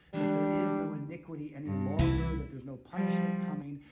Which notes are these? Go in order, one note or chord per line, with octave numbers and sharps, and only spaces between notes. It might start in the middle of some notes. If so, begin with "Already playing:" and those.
E3 G3 G#3 D4
G2
C2 E3 E4
F3 G3